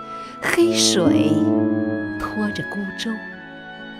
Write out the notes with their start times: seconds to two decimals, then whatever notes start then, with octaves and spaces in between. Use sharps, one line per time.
0.61 A2
1.03 G#2 D4